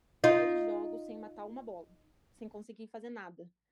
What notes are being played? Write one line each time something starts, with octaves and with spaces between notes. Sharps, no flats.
D#4 F4